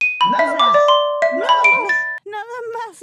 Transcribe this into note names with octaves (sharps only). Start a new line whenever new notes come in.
D#7
B5
E5
D6
D5
C6
E5
B5
D7
A6